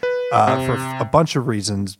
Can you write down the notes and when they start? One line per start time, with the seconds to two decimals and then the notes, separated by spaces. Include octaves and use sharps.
0.03 B4
0.47 C3